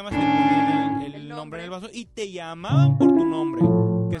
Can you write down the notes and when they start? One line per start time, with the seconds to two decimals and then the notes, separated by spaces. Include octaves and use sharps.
0.11 A2 D#3 C#4 D4
2.69 A2 C#3
3.00 C#4 F4
3.17 E4
3.61 A2 F3